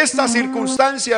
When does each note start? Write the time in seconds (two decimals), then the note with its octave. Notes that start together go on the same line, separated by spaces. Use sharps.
0.13 C4
0.28 A#3
0.41 C4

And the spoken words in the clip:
esta circunstancia,